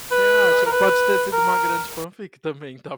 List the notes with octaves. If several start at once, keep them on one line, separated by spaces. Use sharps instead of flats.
B4
A#4
B4
A#4